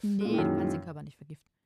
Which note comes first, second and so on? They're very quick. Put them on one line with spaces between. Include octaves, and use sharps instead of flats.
G#3 A#2 E3 D#3 F#2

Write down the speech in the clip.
Nee, du kannst den Körper nicht vergiften.